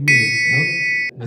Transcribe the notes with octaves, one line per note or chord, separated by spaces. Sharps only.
B6 C#7 D#7